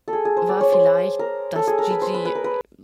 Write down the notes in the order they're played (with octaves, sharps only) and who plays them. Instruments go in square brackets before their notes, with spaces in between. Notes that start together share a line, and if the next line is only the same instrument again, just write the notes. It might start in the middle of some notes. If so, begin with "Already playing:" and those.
[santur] A4
G#4
G#4
C5
D5
C#5
C5
A#4
A4
G#4
A#4
B4
C5
B4
B4
A#4
B4